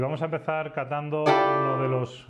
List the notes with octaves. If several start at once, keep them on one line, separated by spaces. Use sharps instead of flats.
E4 F4 G4 A4 D5